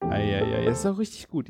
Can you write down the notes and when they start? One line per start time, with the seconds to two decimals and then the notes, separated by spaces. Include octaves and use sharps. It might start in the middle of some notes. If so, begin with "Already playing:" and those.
0.02 E2 E3 A3 G4
0.41 A4
0.53 C5
0.67 A4